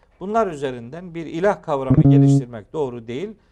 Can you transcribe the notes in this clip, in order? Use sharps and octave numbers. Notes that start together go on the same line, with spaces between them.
C3
D#3
C#3